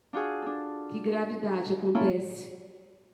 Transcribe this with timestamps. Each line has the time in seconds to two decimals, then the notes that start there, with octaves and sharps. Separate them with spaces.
0.13 D4 F4 F#4 G#4
0.42 D4 A4
1.95 A3 A#3 C#4 E4 F4 A4